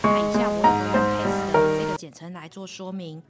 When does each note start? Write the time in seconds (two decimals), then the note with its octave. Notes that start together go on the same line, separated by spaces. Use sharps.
0.04 G#3 C#6
0.34 G#3
0.64 G#2 A#5
0.94 G#2 C5
1.25 G3
1.54 D#3 A#4